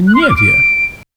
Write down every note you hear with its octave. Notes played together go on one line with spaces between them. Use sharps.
F#6
C6
F6
D6
D7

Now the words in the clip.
nie wie.